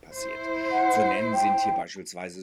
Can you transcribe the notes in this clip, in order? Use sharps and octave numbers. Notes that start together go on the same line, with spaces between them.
E4 C5
F#5
G5